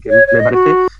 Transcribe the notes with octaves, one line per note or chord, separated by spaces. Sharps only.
C#5
C#5
D#5
F#4